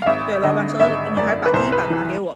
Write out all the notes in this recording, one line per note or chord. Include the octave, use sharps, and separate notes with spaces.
F5
G#1 E5
D3 D#5
G#1 E5
F#2 D5
B4
C2 C5
B4
E3